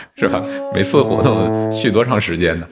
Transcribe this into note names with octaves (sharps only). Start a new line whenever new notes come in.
C#4
A2